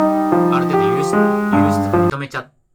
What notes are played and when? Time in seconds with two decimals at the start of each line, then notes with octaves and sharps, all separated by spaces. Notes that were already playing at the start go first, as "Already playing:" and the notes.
Already playing: G3 D#4
0.32 F3
0.73 G4
1.13 G#3
1.53 G2
1.93 F3